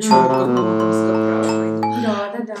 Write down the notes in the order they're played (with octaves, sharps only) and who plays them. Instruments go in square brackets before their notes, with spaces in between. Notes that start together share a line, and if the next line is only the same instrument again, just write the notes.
[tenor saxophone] C3 [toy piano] A5
[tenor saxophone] C3
[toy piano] A#5
[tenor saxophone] B2
[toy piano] C6
[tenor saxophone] A2
[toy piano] C6
A#5
A#5
G#5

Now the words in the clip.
что, к какому там сгоправу пойду. Да, да, да.